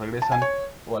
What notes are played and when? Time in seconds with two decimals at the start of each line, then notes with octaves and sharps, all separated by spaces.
0.22 A5
0.32 G#5
0.42 C#5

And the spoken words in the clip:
regresan o a